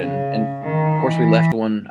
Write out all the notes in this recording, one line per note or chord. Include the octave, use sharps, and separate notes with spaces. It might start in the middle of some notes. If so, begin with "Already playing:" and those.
Already playing: C#3
D#3
E3